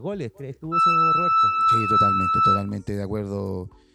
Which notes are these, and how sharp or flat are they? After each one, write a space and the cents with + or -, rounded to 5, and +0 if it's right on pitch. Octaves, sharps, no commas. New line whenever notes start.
E6 +0